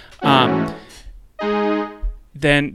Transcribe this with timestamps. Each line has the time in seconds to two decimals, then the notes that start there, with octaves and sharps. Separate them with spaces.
0.21 G#2 E3 A3 C#4 F#4
1.39 G#3 D#4 G#4 D#5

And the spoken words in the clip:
um, then